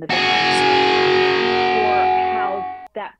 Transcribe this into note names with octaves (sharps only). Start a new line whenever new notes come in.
F#4 G#4